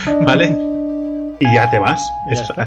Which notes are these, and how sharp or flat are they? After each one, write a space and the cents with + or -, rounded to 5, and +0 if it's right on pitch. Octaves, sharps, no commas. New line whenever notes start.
D4 +0 D#5 +0
F5 +0 G#5 +0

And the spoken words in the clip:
¿vale? Y ya te vas. Ya Eso está.